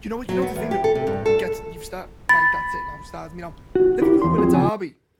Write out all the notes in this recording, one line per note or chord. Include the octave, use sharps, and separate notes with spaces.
F#3
B3
E2
G4
A4
C3
G2
A4
B5 A6
F#4
E4 G4 A#4
E2 C6
F3 C4 F4 G#4
D#2 C#3 F3 F4 G#5